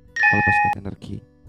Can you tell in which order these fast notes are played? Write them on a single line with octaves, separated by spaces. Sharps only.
A#6 A6 G#5